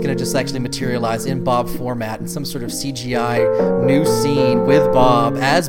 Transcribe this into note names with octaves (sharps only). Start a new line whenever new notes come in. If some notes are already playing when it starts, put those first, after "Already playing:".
Already playing: F3 A3 A#4
C#3
F3 A3
F3
C4 D#4
F3
C4 D#4
A#2 A4
A4 C5
F#3 C4 A#4 C#5
A4 C5
A#2 A4
A4 C5
F#3 C4
A4 C5
C#3
A3 C#4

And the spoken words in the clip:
going to just actually materialize in Bob format in some sort of CGI new scene with Bob as